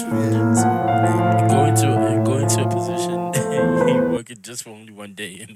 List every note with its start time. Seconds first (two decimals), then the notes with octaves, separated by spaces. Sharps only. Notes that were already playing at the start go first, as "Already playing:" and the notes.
Already playing: A#3
0.11 A2
0.35 A#3
0.57 F3 F#5
0.81 A2
0.88 F5
1.03 F3
1.19 F5
1.26 A2
1.49 A2 F#5
1.73 A2
1.96 A2 E5
2.18 A2
2.43 F3
2.65 F3
2.88 F3
3.12 F3
3.35 A3 C5
3.57 E2 C5
3.76 C5
3.81 E2 B4